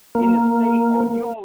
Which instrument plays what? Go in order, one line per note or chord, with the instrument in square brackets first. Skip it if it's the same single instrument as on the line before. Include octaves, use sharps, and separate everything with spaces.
[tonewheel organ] A#3